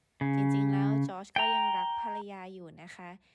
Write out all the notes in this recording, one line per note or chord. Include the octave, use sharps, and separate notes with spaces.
C#3
G5 A#5